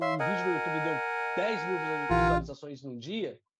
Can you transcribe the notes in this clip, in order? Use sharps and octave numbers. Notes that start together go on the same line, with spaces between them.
C#5 E5 F5 C6
A#4 D#5 F#5 G#5
A#1 E3 F4 G4